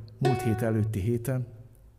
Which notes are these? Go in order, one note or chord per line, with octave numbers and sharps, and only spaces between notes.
F#4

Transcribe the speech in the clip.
múlt hét előtti héten